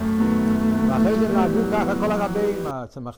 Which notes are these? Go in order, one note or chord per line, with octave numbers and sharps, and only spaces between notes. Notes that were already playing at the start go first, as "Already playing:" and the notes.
Already playing: F#2 A3
D#3 F#3 B3
F#2
D#3 F#3 B3
A2
E3 G3 B3
A2 F#3
E3 G3 B3
E3
G3 D#4 G4 B4